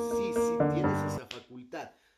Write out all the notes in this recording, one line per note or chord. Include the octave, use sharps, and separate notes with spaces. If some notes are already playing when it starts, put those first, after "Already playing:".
Already playing: A#3
A#3
A#3
D3
G2